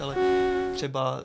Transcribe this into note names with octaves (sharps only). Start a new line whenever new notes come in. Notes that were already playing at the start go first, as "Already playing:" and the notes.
C#4 F#4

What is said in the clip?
ale třeba,